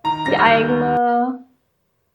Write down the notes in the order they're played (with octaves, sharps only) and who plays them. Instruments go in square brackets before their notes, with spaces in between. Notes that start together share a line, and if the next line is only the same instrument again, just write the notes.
[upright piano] D#3 A#5
G3 A#6
F6
D#2 G6
D#2